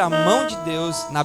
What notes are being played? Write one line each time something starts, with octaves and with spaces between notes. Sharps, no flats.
D#4
E4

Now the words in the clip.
a mão de Deus na